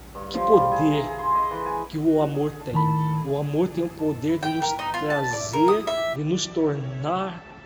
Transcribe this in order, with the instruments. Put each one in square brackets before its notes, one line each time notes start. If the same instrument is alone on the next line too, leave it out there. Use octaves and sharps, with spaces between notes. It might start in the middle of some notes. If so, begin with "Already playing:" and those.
[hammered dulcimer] G2
F3
G3
G#4
A#5
G#4
C6
D#5
E3
G#5
[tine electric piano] A2 D#3 A5 B5
[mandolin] G5
A#4
D#4
F4
A5
D5
A#4
D#6
E5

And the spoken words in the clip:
Que poder que o amor tem? O amor tem o poder de nos trazer, de nos tornar